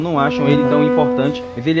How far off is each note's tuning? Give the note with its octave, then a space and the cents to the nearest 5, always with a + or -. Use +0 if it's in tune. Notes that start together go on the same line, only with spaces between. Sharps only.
B3 +10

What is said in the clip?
não acham ele tão importante, mas ele